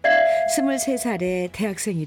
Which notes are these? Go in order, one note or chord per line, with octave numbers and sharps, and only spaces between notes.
D5 E5 F5 G#6 C7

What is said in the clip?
23살에 대학생이